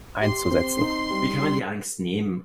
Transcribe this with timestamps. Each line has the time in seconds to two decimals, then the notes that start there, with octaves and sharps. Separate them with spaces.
0.21 G4 C6
0.51 C4
0.81 D#4
1.11 G3
1.40 G3